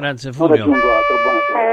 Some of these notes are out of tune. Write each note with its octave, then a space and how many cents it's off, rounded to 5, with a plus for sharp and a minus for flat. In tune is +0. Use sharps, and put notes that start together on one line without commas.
D5 -25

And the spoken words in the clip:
grazie non aggiungo altro, buonasera.